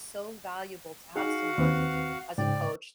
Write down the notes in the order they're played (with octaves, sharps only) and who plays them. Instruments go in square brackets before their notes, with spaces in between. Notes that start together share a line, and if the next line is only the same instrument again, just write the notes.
[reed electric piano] D#4 G#4 [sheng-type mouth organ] F#4 F5 F#5
[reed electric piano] D#2 C4 B4
[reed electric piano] G#2 C#3 G5 [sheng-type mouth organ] D5